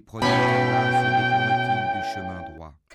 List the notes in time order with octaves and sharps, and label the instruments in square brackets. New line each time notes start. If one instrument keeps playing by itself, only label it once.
[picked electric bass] B2 [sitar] E3 A3 C#4 [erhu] G5 [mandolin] B5